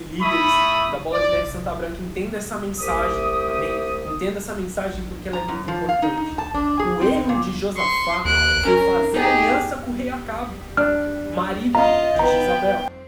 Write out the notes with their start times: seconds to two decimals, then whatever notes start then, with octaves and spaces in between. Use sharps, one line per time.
0.22 A3 E4 B5 C#6 D#6
1.13 D5
2.79 C2 A3 G4 D#6
5.33 A#5
5.48 F#2
5.68 F3
5.89 F5
6.02 D#4
6.17 D#4
6.38 A5
6.54 D4
6.79 G#4
7.01 C4
7.29 A#2
7.76 C6 C#6
8.25 D#2 F#6 D7
8.65 C#4 A#4
9.14 D#4 G4 G#4
10.77 D4 F6
11.75 F4 D#5 F5 A#5
12.19 B3 B4 G5 A#5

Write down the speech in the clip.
líderes da Bola de Neve Santa Branca, entenda essa mensagem, amém? Entenda essa mensagem porque ela é muito importante. O erro de Josafá foi fazer aliança com o rei Acabe, marido de Jezabel.